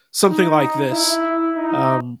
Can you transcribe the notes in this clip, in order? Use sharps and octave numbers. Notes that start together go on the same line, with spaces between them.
D#4
E4
D#4